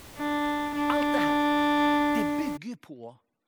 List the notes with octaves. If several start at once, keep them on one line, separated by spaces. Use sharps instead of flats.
D4
D4